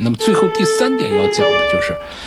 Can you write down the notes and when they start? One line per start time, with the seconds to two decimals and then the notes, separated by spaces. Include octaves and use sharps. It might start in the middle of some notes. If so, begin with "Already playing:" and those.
0.20 A4
0.50 A4
1.11 G#4
1.41 D5